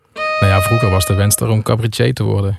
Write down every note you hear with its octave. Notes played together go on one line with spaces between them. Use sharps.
D#5